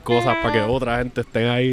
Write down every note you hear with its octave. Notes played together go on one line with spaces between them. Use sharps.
F4
E4
D4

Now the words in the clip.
cosas para que otra gente esté ahí.